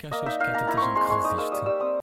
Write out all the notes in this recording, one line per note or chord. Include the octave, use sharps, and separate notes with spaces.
A#3 D#5
D#4 E5
D#4 F5
A#3 A#5
E4 A#5
C4 C6 C#6
G#3 C6
G#3 C#6
D#4 D#6
A#3 E6
G3 D#6
G3 E6
C4 D#6